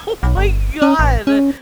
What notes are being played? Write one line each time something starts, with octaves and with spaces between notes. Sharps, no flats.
B1
G1
C#4
A1
C#4